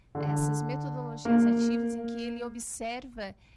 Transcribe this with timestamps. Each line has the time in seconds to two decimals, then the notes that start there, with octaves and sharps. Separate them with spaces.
0.15 D3
1.25 A#3